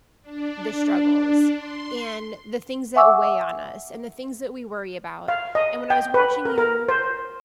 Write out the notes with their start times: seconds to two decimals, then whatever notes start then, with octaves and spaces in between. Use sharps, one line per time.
0.22 D4
1.54 C6
2.96 E5 F#5 G#5 C#6 D6 E6
5.28 F5
5.55 D#5
5.90 G5
6.14 B4
6.45 A#4
6.58 A#4
6.89 C5